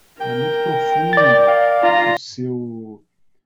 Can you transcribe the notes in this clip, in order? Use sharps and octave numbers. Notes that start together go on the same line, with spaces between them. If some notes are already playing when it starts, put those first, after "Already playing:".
A#4 G5
D5 A6
F5
F4 A#5